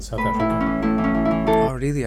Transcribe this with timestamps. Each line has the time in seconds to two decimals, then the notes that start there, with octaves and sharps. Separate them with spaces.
0.18 A2 B4
0.34 A2
0.39 E4
0.50 E3
0.61 C#4
0.66 E3
0.82 A2 E4
0.98 E3
1.04 C#4
1.14 E3
1.25 E4
1.31 E3
1.47 E3 A4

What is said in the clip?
South Africa. Oh, really?